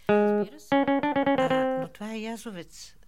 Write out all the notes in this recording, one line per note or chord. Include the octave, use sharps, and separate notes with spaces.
G#3
C#4
C#4
D4
C#4
C#4
C4
C4